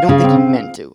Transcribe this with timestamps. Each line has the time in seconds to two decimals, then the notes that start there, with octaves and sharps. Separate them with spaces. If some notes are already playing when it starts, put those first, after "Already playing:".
Already playing: F5
0.09 C#3
0.24 C4